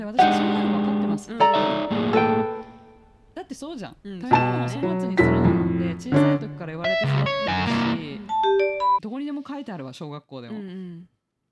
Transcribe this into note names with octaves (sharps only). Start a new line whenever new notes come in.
G#3 D4 D#4 G4 F#5
A4 D5 A#5
D#4 C#5 E5
A2 A#3 G#4
A4 B4 G5
B2 A5 E7
F#3
E1 F#3 E4 F#4 B6
F2 A2
D3 C#4 D4
E5
C#2
C#5
F#2 G#5
C2 A#3
A5
G4
D5
B5